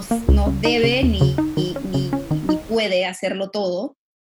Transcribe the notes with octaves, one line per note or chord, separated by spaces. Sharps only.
A#3
C#2
C#3
D#4
C#3
D#2
C#3
D#4
D#3
C#4
C#3
C#4
D#3
D#4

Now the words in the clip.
no, debe ni, ni, puede hacerlo todo.